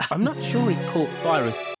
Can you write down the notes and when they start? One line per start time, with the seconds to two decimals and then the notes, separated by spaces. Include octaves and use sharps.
0.24 C#3 F3 A#5
0.63 B4 G#5
1.01 F#4 G#4 D5
1.37 E5 D6 E6